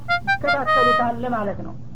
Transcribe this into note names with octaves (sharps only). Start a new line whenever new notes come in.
F5
G5
F5
D#5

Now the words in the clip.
ይከታተሉታል ማለት ነው።